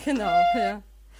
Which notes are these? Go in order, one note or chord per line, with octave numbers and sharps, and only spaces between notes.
F5